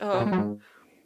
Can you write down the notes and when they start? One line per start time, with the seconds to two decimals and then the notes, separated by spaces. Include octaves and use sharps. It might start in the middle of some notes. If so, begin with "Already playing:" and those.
0.14 B2
0.20 A#2
0.26 G#3
0.32 F#3
0.38 G#2